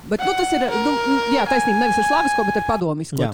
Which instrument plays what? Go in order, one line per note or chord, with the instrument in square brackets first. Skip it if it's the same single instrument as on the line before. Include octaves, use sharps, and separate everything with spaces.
[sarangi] F#5
A#4
G#5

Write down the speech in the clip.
Bet nu, tas ir, nu, n- jā, taisnība nevis ar slavisko, bet ar padomisko Jā.